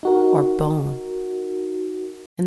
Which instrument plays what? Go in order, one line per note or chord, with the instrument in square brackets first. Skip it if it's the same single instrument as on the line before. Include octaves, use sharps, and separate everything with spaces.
[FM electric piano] D#4 F#4 A#4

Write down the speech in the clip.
or bone. And